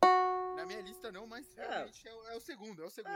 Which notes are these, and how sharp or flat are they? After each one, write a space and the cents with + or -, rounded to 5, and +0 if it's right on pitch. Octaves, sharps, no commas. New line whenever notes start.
F#4 -10